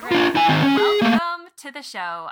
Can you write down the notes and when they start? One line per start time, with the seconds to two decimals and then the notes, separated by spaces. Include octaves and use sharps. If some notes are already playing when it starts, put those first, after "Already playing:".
0.11 D4 F4
0.35 E4 G#5
0.49 D#3 C4
0.63 C#4
0.77 G#4
1.02 A3 A#3